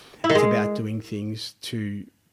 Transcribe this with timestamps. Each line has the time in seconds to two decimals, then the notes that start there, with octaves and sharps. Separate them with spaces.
0.24 E4
0.30 D#3
0.35 G#3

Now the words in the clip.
it's about doing things to,